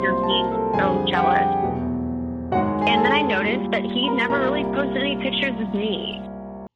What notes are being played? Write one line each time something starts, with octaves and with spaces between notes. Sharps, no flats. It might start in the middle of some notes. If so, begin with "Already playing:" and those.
Already playing: C2 A#2 F#3 C5 C6
A5
A#4 A#5
A4 A5
F2 D3 G3 G#4 G#5
F#5
G4 G5
E2 B2 F#3 A3
F#2 D#3 G#3 F#4 F#5
G#4 G#5
A4 A5
A#2 G3
B5
A#4 A#5
C2 A#2 G3 A#4 A#5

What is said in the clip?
You're being so jealous. And then I noticed that he never really posted any pictures of me